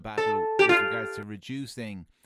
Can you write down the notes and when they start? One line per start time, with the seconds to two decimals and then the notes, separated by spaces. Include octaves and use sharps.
0.18 A4
0.59 G4
0.69 F4